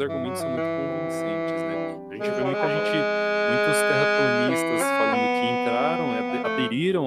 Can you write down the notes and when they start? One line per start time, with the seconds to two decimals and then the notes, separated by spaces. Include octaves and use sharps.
0.08 E3
0.25 F#3
0.40 E3
0.57 E3
2.20 G#3
2.44 F#3
2.53 G#3
4.49 E3
4.81 C#4
5.13 B3
6.44 A3